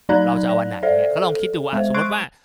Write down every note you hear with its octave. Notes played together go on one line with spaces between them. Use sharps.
F#3 D#4 D5 A#5 F#6 G#6
D5
A4 C5 D5 E5
A4
G#3 C5
C6 C#6 F#6 G#6 C7 D7